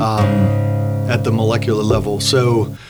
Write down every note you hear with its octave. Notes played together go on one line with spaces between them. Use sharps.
G#2 C#3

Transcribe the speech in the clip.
Um, at the molecular level. So,